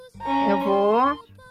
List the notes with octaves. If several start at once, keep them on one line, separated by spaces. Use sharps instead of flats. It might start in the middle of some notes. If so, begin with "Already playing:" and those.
C#4 A#5
C6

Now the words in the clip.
eu vou.